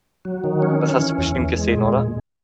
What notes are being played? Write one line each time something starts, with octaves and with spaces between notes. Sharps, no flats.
F#3
D#3
C#4
C#4
E3
E2
E2
G#3
A#2
A#2